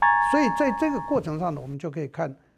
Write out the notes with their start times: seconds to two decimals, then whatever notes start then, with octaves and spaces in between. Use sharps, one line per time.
0.02 G#5 A#5 C#6 G#6 A6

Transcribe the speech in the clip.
所以在这个过程上呢，我们就可以看。